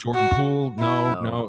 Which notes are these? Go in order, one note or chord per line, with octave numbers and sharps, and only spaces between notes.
F#4
E4